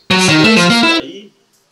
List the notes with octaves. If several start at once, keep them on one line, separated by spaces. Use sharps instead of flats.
F#3
D#3
A3
F3
A#3
E4